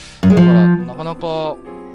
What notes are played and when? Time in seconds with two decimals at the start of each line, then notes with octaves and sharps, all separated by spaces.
0.23 F#2
0.30 G#3
0.37 F3